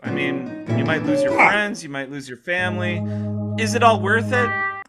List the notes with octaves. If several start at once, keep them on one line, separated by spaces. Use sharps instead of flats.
F3 F#3 A3 B3 D4
D#4
E2 A#2 G3 A4 E5
E3 B3 D4
D4 G4 C#5
E4 G4 B4
G#2 G#3
G4